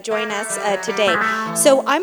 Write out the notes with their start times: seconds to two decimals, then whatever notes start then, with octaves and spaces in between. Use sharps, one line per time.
0.11 A#3
0.30 A3
0.50 G3
0.68 F#3
0.87 G3
1.07 A3
1.14 G#3
1.21 A3
1.46 E3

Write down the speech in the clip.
join us uh, today. So I'm